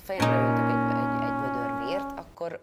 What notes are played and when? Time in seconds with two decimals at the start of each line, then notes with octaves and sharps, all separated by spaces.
0.20 A#2 C#4 D#4